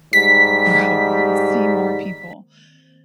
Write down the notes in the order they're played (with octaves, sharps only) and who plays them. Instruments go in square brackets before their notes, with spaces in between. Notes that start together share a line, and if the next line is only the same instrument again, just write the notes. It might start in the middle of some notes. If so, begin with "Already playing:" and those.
[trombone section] G#2 G3 [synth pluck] B6